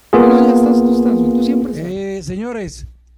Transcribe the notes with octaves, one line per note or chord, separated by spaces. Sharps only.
A#3 B3 F4 G#4